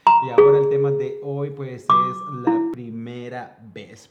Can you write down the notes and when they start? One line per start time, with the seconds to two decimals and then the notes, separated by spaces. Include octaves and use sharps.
0.07 A#5
0.38 G#4
1.90 D6
2.47 E4